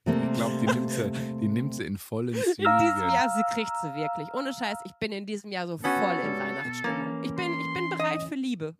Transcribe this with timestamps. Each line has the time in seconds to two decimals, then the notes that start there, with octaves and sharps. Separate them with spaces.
0.06 C3 G3 A3 A#3 C4
2.65 F5 A#5 E6 F6
5.84 B3 C#4 F#4 A4
6.23 G#2 G3
6.65 B2
6.84 E3 A#3 C#4
7.37 C6
7.99 D#5